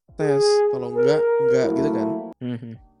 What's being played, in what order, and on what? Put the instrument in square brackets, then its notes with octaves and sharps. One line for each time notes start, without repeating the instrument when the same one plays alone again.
[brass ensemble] G#4
A#4
F3 F#3 A3 A#3 E4 F#4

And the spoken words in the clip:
tes kalau enggak enggak gitu kan Mhm.